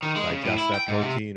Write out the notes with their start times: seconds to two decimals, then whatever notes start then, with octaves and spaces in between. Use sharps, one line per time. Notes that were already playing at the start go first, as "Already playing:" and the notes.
0.03 D#3
0.16 G#3
0.30 C#3
0.45 A2
0.58 E4
0.74 G5
0.88 G#2
1.02 C3